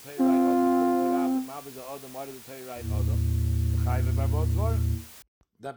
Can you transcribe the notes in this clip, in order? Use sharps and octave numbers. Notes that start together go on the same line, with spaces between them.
C4 F4
D#2 A2